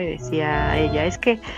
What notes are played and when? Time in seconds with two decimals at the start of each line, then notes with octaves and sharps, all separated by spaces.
0.16 B2
0.52 F#2 C#3 A3 F5